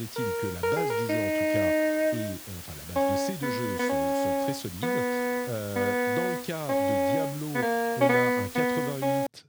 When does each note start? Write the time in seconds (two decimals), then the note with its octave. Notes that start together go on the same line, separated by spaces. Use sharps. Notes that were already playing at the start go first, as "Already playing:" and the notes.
0.16 A#4
0.63 A#4
0.76 G#4
0.90 A#4
1.09 D#4
2.96 C#4
3.43 B3
3.79 B3
3.89 C#4
4.83 B3
5.76 B3
6.69 C#4
7.55 B3
7.62 A#3
8.01 C#4
8.09 B3
8.56 B3
9.02 C#4